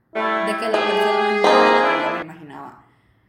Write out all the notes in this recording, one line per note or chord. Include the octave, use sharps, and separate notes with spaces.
D3 G3 A3 E4
A3 G4 G#4
A#3 C4 D#4
D4 E4